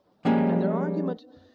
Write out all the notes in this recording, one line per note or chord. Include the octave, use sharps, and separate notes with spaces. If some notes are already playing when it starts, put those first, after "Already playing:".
F3 G3 G#3 A#3 C#4